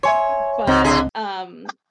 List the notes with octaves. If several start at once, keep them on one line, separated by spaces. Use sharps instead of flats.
C#5 E5 G#5 C6
C#2 G#2 C4 D#5
A2 D3 G#4